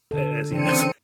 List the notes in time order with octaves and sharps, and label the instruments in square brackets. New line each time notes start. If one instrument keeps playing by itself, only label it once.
[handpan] D3 A4
[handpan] C#3 E3 D4 [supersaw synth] C4 C#7 D#7